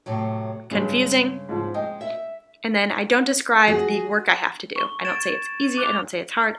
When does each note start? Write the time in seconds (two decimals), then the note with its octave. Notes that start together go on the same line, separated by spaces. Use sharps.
0.06 A2 C3 F#3
0.71 G2 C#3 G#3
1.49 G#2 F3
1.74 G#3 D#5 G5
2.01 E5
3.67 F#4 G#4
4.76 C#6 G7
5.05 G#6 A6 D7 E7
5.77 D6 F#6 F7 G7